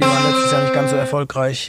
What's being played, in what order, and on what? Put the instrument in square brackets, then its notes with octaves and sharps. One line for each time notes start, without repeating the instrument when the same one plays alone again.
[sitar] C4